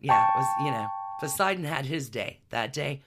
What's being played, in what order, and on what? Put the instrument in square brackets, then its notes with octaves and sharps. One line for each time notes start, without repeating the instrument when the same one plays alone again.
[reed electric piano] G5 A5 C#6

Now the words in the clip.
Yeah, it was, you know, Poseidon had his day that day.